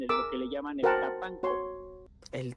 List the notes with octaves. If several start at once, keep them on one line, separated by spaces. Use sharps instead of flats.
G#4 A#4 D6 E6
F#4 A#4 C5 F#5 G5 A5
F#4 C#5 C6